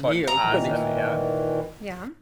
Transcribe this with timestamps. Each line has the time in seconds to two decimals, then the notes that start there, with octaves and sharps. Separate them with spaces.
0.27 A#5
0.44 A#2 D#3 E3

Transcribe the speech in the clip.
von Nee, aber. ASMR. Ja.